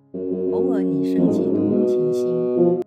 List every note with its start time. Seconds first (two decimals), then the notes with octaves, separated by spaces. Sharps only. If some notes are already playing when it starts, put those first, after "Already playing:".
0.14 F#2
0.31 F#2
0.48 F#2
1.18 F2
1.27 G#2
1.35 F#2
1.52 G#2
1.70 B2
2.57 F3